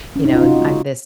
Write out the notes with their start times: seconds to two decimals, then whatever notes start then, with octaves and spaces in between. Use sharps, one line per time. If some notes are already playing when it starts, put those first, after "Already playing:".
0.16 C#4
0.25 D#4
0.33 F4
0.43 C3 D#4 F#4
0.59 G#3